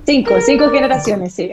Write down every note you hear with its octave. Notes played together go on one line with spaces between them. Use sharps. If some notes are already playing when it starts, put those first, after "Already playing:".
A#4
D5